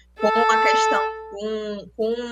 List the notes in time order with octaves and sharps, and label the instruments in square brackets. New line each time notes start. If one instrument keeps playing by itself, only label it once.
[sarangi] A4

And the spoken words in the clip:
com a questão com, com